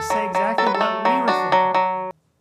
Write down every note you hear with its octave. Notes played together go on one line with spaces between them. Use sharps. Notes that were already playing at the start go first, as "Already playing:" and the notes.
Already playing: A4
F#3
F#3
F#3 A4
B4
A4
A3
F#3
D4 F#4
F#3
F#3